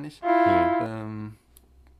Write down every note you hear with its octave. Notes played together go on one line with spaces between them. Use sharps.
E4 F4